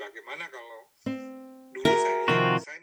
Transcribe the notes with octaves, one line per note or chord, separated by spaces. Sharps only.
C4
F#4 G#4 A#4 E5
C3 D#3 F3 C4 F4 F#4